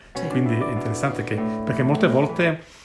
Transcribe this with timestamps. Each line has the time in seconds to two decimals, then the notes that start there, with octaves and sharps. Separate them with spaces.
0.15 B2 C#4
0.31 D4
0.46 E4
0.61 D5
0.76 B2
1.37 A2
1.68 E3
1.99 A2
2.29 E3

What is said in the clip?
sì. Quindi è interessante che, perché molte volte